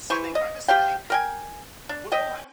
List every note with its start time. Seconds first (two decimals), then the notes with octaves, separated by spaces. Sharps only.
0.10 E3 C5 C#6
0.35 D#5
0.68 G4 C5 F5 G5
1.10 A#4 G5 G#5
1.89 D4
2.12 D#5 E5 G5